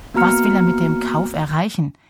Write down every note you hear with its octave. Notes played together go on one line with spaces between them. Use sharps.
A#3 B3 F#4 A#5 F6 C#7